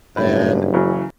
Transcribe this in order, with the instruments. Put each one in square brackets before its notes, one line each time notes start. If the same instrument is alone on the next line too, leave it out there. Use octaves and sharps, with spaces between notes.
[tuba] F#1 [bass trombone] G2 [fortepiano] B5
[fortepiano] C#3 E3 F#3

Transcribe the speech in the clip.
And